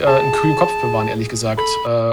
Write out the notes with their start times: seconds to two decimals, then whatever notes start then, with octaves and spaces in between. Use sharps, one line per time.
0.07 G#4 A5
0.32 G#4
0.57 G#4
0.83 G#4
1.57 A4 B5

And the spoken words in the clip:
äh, einen kühlen Kopf bewahren, ehrlich gesagt, äh,